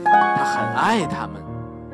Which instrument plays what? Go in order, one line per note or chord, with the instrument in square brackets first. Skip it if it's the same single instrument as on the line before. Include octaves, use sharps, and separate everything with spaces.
[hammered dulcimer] G#5
F#5
C#6